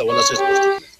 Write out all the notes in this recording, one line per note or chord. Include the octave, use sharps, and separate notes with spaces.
C#5
G4